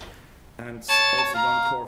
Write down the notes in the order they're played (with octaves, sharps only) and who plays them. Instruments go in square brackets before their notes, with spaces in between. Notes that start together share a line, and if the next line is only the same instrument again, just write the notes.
[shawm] C#5 [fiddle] A5
[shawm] F5 [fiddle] A#5